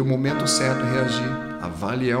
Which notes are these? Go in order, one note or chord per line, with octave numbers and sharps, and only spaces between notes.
A#3 D#4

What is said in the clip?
o momento certo de reagir, avaliar